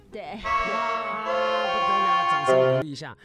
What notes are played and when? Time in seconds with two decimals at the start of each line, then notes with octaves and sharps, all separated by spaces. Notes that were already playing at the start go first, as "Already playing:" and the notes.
0.45 A#3 C#5 E5
1.26 F4 C5 C#5
1.64 G5 C#6
2.48 C3